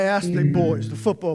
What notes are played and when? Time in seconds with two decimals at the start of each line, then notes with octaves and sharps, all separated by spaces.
0.23 F3
0.33 D3
0.44 C#3
0.54 A2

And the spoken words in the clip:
asked the boys, the football